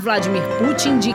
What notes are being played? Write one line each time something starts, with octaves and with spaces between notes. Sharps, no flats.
A2 G3 C4 D5
C5
C5
E5
F4
E2 C3 E3 G4